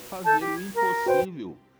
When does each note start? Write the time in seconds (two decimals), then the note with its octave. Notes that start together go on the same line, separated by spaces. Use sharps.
0.25 A4 A5 G6
0.39 G4
0.56 G#6
0.75 A#4
1.06 F#4 B4 C5 G5